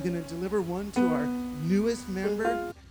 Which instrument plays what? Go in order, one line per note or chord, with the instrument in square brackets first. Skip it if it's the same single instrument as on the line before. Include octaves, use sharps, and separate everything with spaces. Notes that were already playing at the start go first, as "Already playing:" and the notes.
Already playing: [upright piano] C#4
B3
G#3
F4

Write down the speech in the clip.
going to deliver one to our newest member,